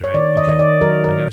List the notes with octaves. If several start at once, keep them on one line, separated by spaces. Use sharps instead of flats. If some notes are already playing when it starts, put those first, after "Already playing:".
C#5
D#3 D5
D#5
D#3 D#5
D5
F#3 A#4
A#4